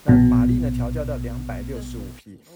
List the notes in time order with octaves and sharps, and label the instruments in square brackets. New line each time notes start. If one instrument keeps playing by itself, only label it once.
[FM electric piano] A#1 B2